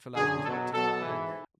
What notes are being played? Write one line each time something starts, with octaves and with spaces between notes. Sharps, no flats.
F#2 D3 F#3 G#4
B2 F#3 A4
B2 F#3 A4
G#2 E3